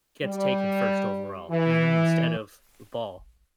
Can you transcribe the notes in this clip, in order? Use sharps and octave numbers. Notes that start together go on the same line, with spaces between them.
G3
E3